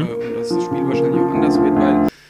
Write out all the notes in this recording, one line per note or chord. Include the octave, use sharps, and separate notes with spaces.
A#3
A#3
F3
C#3
A#3
F3
D2
F3
D2